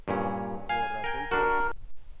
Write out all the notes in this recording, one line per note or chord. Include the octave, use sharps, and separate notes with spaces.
G2 A#2 C#4
F5 G#5
A#4 G5
D4 F#4 A#4